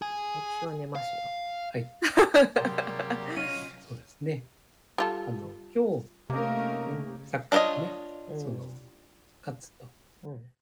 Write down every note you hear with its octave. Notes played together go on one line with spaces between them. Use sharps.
G#4
F5
C3 F#3 G3 A#3 G4 G#4 D5 C6
C#4 F4 C#5 D#5 F5 D#7
G3 F4 A4
C3 A3 A#3 C#4 D#4 A#4
D4 F4 C5 C#5 D#5